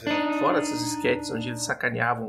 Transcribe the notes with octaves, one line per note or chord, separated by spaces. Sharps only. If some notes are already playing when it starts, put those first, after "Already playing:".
D4 D#4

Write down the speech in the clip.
velho. Fora essas sketches onde eles sacaneavam